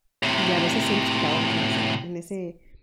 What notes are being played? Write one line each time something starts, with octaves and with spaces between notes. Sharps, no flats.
A2 C3